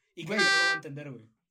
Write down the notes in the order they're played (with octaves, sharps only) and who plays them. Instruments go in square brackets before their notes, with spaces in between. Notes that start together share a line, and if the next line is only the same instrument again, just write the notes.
[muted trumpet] G4